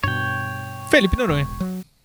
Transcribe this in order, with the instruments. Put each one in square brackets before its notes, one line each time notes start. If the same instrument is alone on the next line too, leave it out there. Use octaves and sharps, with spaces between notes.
[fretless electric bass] G2 B2 [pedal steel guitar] C#5 G5
[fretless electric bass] E1
F#3